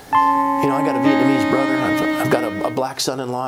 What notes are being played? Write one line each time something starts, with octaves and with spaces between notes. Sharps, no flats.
C#4 A5 C6
D#4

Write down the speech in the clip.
You know, I got a Vietnamese brother. I've, I've got a, a black son-in-law.